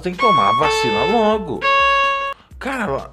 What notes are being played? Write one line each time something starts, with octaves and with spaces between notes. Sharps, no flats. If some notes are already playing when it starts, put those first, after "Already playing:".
C#6
A4
C#5